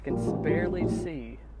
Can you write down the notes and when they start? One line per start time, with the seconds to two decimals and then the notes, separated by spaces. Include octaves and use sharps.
0.10 A#2 G3 A#3
0.27 A1
0.46 A2 G3
0.63 A1
0.80 A2 G3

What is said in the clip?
can barely see